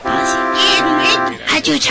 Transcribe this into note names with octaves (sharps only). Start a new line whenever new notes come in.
C4 E4 F4 G4